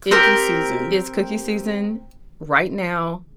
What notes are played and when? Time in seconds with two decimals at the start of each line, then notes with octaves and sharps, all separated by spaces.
0.11 C4 G4 A#4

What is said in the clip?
It- Cookie season. It's cookie season right now.